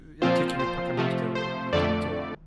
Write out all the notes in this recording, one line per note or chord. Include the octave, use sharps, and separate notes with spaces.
A#2 F3 C4 F4 C5
C5
C3 F3 A3
C5
F2 D3 A3 D5